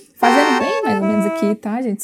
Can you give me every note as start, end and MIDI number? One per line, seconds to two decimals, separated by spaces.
0.23 0.58 66
0.23 0.58 67
0.23 0.58 69
0.23 0.58 79
0.23 0.58 82
0.23 0.58 84
0.59 0.79 73
0.59 0.79 81
0.83 0.97 69
1.01 1.51 64